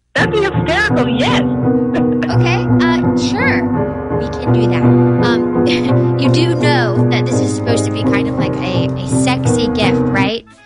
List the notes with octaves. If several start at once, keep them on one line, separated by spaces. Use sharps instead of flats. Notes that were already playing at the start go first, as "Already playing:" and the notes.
D#2 D3 F3
D#2 D3 F3
F1 D#2 D3 G3 B3
F1 D#2 D3 G3 B3
F2 C3 D#3 B3
F2 C3 D#3 B3
B1 B2 B3 F4
B1 B2 B3 F4
G#1 G2 F3 B3
G#1 G2 F3 B3
D#2 D3 G#3 D4
D#2 D3 G#3 D4
B2 G3 B3 D4 F4
B2 G3 B3 D4 F4
G2 F3 G#3 B3 F4
G2 F3 G#3 B3 F4
B2 G3 C4 F4
B2 G3 C4 F4
B2 G#3 D4 F4
B2 G#3 D4 F4
G#2 G3 C4 D#4
G#2 G3 C4 D#4
F1 D#2 D#3 G3 C4
F1 D#2 D#3 G3 C4
F1 F2 C3 G3 D4
F1 F2 C3 G3 D4
F1 D#2 D#3 B3
F1 D#2 D#3 B3
C3